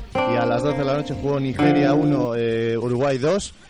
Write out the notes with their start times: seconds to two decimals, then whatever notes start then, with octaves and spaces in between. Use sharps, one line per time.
0.15 C4 D4
0.69 A#3
1.59 D3 F3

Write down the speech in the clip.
Y a las 12 de la noche jugó Nigeria 1, eh, Uruguay 2.